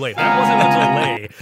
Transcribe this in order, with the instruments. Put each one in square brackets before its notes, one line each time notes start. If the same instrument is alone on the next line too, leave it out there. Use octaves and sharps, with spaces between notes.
[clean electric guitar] C#2 B3 F5 [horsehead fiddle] C4 G#5 [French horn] F4 [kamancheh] A#5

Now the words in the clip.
late. That wasn't a delay.